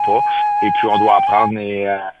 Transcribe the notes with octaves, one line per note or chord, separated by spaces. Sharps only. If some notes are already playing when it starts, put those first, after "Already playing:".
Already playing: G#5
G#5
G5
G#5